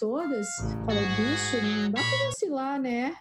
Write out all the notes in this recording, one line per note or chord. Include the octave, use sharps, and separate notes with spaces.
F5
A1 C#3
G#2 F#4 G#4
F#3
A#2 C#5 B5